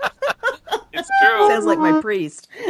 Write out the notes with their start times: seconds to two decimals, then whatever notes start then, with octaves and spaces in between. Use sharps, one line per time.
1.10 G5
1.37 G#4
1.63 E4
1.77 D#4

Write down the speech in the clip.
it's true. Sounds like my priest.